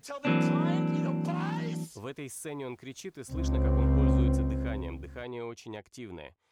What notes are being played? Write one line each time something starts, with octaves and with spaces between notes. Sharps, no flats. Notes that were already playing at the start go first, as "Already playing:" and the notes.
E3 F#3 A#3 C4 D4
C#2 C4